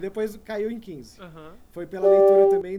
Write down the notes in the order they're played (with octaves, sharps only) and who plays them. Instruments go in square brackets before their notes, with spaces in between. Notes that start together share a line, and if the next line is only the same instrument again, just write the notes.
[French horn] G4 [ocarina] D5